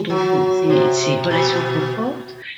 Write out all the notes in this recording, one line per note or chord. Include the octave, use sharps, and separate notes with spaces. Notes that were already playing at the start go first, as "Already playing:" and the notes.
F#3
C3
B2